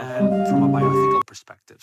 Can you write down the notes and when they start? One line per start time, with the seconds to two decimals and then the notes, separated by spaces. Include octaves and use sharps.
0.09 D#5
0.19 G3
0.30 F5
0.50 C#3
0.81 G4 C#6